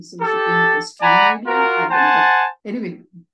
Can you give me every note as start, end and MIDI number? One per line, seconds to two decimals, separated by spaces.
0.21 0.81 67
0.21 0.81 69
1.01 1.31 74
1.01 1.31 78
1.01 1.31 80
1.01 1.31 82
1.01 1.31 83
1.46 1.84 65
1.46 1.84 66
1.46 1.84 70
1.90 2.47 72
1.90 2.47 78
1.90 2.47 80
1.90 2.47 81